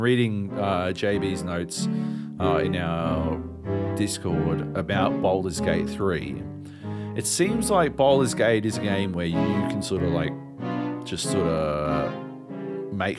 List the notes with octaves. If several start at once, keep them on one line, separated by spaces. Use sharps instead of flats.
B2 G#3 C4 E4
D#2 D#3 G3 C4
D3 F#3 A3
F2 D3 G3
E2 B2 G3 C4
G2 E3 G3
D2 D3 G3 A#3
D2 C3 F3 G#3 C#4
E2 B2 G#3 C#4
G2 D3 F#3
G#2 D#3 G#3
C#2 C#3 F3 G#3 B3
D#2 D#3 F#3
B2 F#3 A#3 D#4
B2 G#3 C#4 E4
F2 C#3 E3
B2 F#3 B3 D4 F4
C#3 E3 G#3 C4 E4
C3 D#3 G#3 C4 F4
C#3 E3 G3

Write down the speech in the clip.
reading uh, JB's notes uh, in our Discord about Baldur's Gate 3, it seems like Baldur's Gate is a game where you can sort of like just sort of make